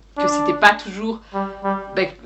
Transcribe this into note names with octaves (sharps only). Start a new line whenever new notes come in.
D4
G3
G3